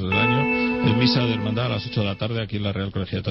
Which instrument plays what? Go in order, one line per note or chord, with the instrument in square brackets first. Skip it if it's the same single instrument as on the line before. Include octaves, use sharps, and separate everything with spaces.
[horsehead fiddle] B3 [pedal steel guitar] A4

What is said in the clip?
del año, eh, misa de hermandad a las 8 de la tarde aquí en la Real Colegiata